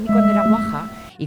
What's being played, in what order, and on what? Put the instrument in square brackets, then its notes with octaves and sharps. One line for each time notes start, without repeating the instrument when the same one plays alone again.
[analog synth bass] G#3 [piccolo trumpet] E5
[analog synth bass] A3